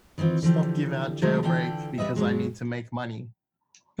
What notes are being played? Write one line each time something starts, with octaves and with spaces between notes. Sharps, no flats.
D#3 E3 A#3 C4 F4
D3 E3 F3 G4
D#3 F#3 G#3 A3 A#4 C5
D3 E3 F4 A4 D5 G5
G3 B3 B4 D#5 E5
G2 D#3 F#3 G#3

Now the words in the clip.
stop give out jailbreak because I need to make money.